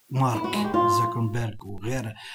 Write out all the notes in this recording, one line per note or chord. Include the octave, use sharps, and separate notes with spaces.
E4
F#4
G#3
G4
F4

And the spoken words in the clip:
مارك زاكرنبرغ وغيره